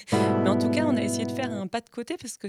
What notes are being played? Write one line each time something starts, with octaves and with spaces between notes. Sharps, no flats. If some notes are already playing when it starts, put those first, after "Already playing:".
G#2 B2 G3 A3 B3 E4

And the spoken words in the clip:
Mais en tout cas, on a essayé de faire un pas de côté parce que